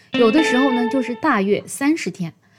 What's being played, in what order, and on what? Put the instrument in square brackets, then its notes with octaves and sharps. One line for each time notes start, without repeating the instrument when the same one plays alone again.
[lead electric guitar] C4
A4